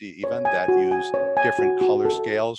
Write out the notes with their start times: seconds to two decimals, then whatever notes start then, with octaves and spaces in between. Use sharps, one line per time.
0.24 C#5
0.45 G#5
0.68 F#4
0.91 G#5
1.14 C#5
1.37 G#5
1.59 F#4
1.81 F#4
2.05 A4